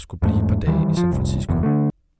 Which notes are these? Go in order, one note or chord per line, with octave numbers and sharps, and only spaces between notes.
E2 G#2 A3
D#3 E3 G3
F3
F1 C2
F#1 E2
D3 A3